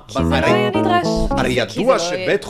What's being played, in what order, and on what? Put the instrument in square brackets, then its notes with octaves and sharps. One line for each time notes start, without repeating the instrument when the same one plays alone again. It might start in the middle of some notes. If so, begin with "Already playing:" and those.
[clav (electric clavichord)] E2
B2 G#3
A2 D#4
E3 A3
C2 C#4